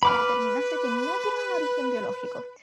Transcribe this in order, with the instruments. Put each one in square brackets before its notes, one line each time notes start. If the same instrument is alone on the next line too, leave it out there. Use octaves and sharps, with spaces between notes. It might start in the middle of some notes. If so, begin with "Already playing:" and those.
[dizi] B4 [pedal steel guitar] B5 D6 F6